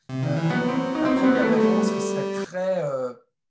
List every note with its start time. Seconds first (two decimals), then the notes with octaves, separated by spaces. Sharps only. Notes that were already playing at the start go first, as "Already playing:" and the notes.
0.09 C3
0.23 D#3
0.36 E3
0.50 F#3 B3
0.68 C4
0.95 D#4
1.05 C4
1.17 C4
1.23 B3
1.35 B3
1.42 A3
1.60 G3
1.88 G3